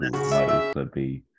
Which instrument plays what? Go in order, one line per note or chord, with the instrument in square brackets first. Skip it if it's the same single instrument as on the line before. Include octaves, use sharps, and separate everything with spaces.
[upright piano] C#3 [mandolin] F#4
[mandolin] E5
E5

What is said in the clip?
that might also be